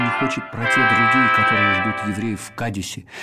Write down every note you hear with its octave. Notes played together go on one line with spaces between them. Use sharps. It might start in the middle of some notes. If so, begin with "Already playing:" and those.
Already playing: G3 D4 F4
E5
C4 E4 G4 C5
D5